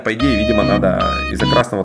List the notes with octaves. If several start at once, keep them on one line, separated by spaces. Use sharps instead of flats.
C#2 D#5
C#3 F#3 B3 D#4
C#2 D#5
C#3 F#3 B3 D#4 B4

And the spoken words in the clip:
по идее, видимо, надо из-за красного